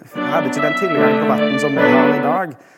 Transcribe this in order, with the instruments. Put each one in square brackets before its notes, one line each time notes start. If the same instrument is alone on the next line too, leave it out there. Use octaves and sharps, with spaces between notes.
[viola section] F#3 B3 D4 D5
E5
D3 A3 D4
D5
D3 F#3 B3 D4 B4